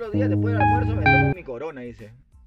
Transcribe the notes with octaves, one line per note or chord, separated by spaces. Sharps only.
G#2
D#2 G#5
C#3 G5